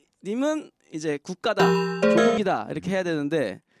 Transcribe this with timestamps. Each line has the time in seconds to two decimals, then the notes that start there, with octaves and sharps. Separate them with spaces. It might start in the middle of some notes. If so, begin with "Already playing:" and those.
1.59 F3 G4 B5 E6 G6 F7
1.75 B5
2.02 A3 G#4 C5 D5
2.17 A#4 E5 F5 E6 F6 G#6